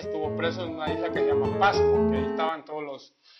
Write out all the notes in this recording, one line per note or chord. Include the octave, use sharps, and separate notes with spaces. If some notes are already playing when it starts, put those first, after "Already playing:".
G#3
A2
C4
E4
E4 A4 A5
C4
G#4 G#5
A2
A4 A5
G#3
E2 G#4 G#5
A3
C4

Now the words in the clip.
Estuvo preso en una isla que se llama Pasmo, que ahí estaban todos los,